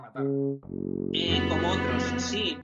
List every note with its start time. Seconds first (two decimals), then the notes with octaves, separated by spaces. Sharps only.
0.17 C#3
0.66 F#1
1.28 F2 B3